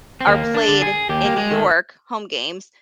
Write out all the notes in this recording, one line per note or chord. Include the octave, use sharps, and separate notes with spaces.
C4
D#2 A#3
D4
D3
G#4
D#2 G4
A#3
G#3
D#3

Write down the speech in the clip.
are played in New York, home games.